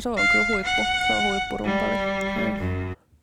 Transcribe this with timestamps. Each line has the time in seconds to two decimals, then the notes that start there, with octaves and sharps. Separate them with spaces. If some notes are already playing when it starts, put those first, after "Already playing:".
0.17 F5
0.65 F#5
1.65 G3
2.58 F#2